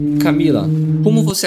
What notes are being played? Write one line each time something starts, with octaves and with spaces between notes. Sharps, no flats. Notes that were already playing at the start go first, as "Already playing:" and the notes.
Already playing: D3
D#3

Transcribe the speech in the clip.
Camila, como você